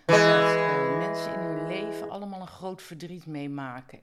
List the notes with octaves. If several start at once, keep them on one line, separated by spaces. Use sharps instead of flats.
E3 G#3